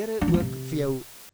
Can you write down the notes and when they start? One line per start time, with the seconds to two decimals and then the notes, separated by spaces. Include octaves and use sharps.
0.21 D4
0.28 E3
0.34 B3
0.40 C3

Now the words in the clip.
Here ook vir jou